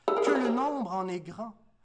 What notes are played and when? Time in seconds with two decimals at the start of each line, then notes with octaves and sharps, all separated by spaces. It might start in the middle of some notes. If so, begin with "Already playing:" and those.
0.08 A4 B4
0.16 G#4 A#4
0.26 G#4 A#4
0.35 B4 C#5
0.45 A#4 C5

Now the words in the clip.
que le nombre en est grand.